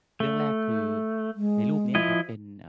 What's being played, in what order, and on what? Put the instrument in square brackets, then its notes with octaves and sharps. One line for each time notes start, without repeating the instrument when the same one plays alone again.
[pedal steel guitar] A3
[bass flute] G#3
[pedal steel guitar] F3 E4 D#5